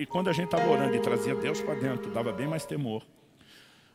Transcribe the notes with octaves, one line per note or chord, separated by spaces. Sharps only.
G#4 A#5
G#3 A#3 G4 B5
C#5 D5 B5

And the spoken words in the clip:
E quando a gente estava orando e trazia Deus para dentro, dava bem mais temor.